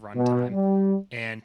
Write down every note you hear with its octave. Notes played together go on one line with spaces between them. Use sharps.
B2
G3